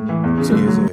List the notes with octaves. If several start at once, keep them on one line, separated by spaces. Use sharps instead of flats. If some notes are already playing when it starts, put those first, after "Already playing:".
Already playing: A2 G#3
E3
E2
C#3
D3 G3 A3
F#3